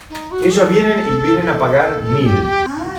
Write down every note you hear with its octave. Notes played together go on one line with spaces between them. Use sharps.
D#4
F#4
A4
A4
G4